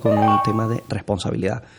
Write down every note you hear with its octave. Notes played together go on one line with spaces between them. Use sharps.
D5
D#5
G#5
G5
C#6